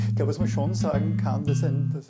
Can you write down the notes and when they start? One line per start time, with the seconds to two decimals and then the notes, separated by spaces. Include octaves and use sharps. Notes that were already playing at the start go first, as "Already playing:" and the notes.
Already playing: A2 G3 A3
0.40 A2 G#3 A#3
0.53 G3 A3
0.66 F#3 G#3
0.80 G3 A3
0.93 A2 F#3 G#3
1.47 B2 D#3